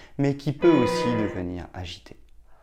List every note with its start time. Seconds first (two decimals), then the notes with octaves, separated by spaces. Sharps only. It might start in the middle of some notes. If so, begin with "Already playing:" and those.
0.62 D#3 F3 B4